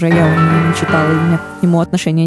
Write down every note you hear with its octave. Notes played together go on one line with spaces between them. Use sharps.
F#1 F#2 D#3 G#3 A#6
A6
E6
G1 F2 D3 G3
G1 F2 D3 G3 F6